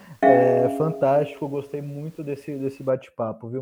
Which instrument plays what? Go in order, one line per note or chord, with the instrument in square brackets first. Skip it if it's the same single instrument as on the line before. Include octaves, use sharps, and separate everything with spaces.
[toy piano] C#4 D4 G#4 E5 F5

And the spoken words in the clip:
é fantástico. Gostei muito desse, desse bate-papo, viu?